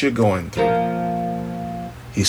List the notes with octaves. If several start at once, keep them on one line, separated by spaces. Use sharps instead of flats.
F3 A#3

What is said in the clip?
you're going through, He's